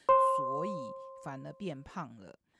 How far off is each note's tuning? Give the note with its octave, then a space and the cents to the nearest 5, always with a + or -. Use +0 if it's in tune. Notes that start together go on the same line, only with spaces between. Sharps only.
C5 +40 C6 +0